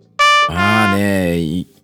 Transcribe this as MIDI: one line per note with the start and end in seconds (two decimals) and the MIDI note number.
0.20 0.45 74
0.57 0.92 65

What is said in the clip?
まあね